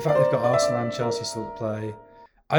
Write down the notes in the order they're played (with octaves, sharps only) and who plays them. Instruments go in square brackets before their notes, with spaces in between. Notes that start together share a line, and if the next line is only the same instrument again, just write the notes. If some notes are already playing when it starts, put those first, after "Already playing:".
Already playing: [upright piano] A#4
D5
C5
D5
E5
D5
A#4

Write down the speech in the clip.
fact they've got Arsenal and Chelsea still to play, I